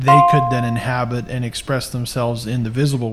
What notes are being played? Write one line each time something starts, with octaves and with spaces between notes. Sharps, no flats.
F5 C6 F6